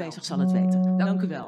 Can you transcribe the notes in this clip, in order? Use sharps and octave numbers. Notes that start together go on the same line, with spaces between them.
F3
F#3